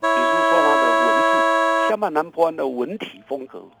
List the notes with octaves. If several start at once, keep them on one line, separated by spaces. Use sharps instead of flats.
E4 C#5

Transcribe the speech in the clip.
比如说他的文字，夏曼南坡安的文体风格